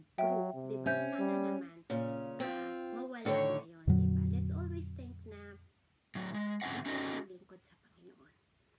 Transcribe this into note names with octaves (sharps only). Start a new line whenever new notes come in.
F#3 E5 G5
C3
C#4 C5 E5 G6
G3
A#2 C#3 C#4
C4 F4
A2 D3 D#3 C#5
F2 A#2 D3 F#3
A2 F#3
G#3
G#2 D3 C4 C#4 E5 F#5
C#4 D#4 F#4 A4 D#5